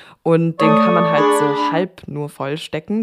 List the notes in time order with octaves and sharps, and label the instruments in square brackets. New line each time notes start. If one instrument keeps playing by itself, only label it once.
[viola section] A3 [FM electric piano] C#5 A5 [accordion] D5 C#6 [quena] D#6
[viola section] D4 [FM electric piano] G#4 G#5 [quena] B5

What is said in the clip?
Und den kann man halt so halb nur voll stecken.